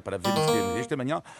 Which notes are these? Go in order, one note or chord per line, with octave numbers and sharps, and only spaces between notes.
G3
D#3
A#3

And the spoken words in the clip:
Para ver os temas. Esta manhã